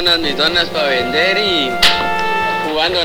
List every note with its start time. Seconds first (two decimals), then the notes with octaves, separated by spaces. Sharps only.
0.22 F3 G3 A#3
0.71 F5
1.83 A4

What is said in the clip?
unas mitonas para vender y jugando